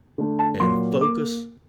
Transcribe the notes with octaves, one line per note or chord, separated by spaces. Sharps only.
D3 A3
A5
A#2 F#3 A#3 C6
A#3 D6